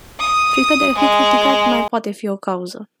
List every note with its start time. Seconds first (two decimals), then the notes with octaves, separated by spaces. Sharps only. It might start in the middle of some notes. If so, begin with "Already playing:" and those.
0.19 D#6
0.96 G#3